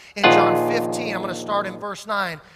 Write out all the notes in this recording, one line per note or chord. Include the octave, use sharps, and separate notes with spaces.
A#1 D#2 F4 G#4 F#5